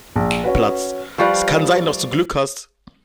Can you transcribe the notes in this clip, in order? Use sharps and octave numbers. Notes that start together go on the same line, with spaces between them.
A#1
C#4 F#4 B4
F3 G3 B4 D5 F5 C#6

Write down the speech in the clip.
platzt. Es kann sein, dass du Glück hast,